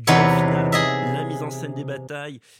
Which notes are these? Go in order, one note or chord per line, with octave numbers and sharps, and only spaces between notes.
E2 C3 D#4 B4 C#5 E5
G#4 D#5 E5